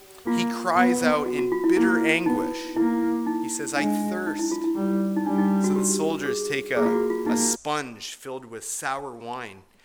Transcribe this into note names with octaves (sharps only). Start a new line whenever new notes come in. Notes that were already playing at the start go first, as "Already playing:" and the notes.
A#3 F4
B3
F#4
F#4
F4
E4
A#3 E4
B3 D#4
A#3 E4
D#4
G#3 D4
D#4
E4
F4
E4
G3
D#4
G3 D4
D#4
F#4
G4
G#4
A#3 G#4
F4
F#4
F4
A#3 D#4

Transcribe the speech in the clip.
he cries out in bitter anguish. He says, I thirst. So the soldiers take a, a sponge filled with sour wine.